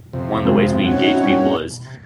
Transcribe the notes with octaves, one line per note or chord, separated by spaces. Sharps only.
F2 C3
G#1 G#2 C5
C#4 D#4 E4 F#4 C#5
G2 A#3 C#5 G5